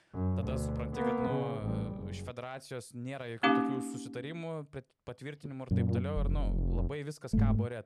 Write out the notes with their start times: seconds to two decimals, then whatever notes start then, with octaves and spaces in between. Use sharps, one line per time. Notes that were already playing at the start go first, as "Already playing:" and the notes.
0.14 F#2
0.43 D2 B2
0.95 A#3 B3
1.29 C#3
1.61 A1 G3
1.96 F#1
3.43 A#3 C#4 D#4 G4 F5 D6
5.71 F#2 A#2
6.16 F1
7.33 F1 G#2 A3